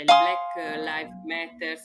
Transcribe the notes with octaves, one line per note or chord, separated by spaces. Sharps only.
F5 G#5 C6 D#6